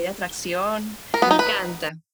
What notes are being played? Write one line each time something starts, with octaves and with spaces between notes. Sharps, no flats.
A#4
B3
D#4
B4